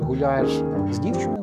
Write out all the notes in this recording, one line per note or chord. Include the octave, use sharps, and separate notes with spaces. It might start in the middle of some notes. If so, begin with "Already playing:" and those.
D#2
D#3 A#3 C#4 G#4
G2
F3 C4 G4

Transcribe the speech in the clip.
гуляєш е, з дівчиною,